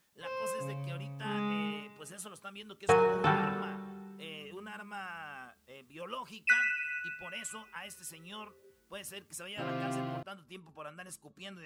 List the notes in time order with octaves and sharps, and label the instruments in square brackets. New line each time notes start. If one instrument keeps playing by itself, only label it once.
[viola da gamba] C5
C#3
G#3
[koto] F#3 F#4 G#5 [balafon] A#4
[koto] G3 F#4 A4
[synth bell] F#6 B6 D#7 E7
[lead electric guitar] C3 [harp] D#3 E4 F5 [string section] C4 F4 [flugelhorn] G4